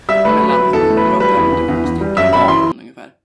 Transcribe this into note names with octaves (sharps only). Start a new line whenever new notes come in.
G3 E5
A3 B4
F#3
B4
F#3
E2 A4
A3
B4
F#3
G3 B4
E2
E2
E2
E2
G3
F#2 E5
F#2 B5
E3 C6